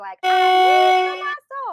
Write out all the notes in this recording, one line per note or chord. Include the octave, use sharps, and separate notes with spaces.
F#4